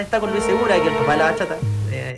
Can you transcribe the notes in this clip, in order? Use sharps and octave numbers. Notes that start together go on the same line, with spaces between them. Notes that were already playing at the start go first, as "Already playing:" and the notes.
G#2 A3 A#4
G#2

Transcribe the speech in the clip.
está con Luis Segura, que el papá de la bachata, eh,